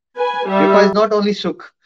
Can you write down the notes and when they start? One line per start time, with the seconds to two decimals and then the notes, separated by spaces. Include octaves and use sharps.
0.17 B4 G#5
0.47 G3 E5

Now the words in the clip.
कृपा इज़ नॉट ओनली सुख